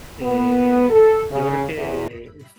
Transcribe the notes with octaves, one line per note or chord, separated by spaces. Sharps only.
B3
A4
C#3
E2